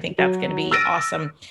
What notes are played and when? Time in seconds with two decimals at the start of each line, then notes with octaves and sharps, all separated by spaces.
0.18 F#3
0.71 E6 F6 A6 A#6 D7 D#7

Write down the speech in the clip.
think that's going to be awesome.